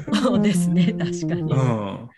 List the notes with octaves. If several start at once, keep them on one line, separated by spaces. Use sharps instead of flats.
D4
B3
G#3
F3
D#3
F3
D#3
D3